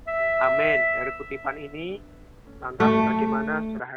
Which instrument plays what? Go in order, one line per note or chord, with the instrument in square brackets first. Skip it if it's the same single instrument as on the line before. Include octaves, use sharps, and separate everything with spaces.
[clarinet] E5
[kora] A3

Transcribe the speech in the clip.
Amin. Dari kutipan ini, lantas bagaimana Saudara